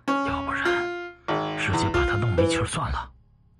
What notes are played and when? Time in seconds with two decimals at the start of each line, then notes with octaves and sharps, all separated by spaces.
0.08 C#4
0.65 F4
1.28 G#1
1.73 E2
1.94 F4
2.38 E3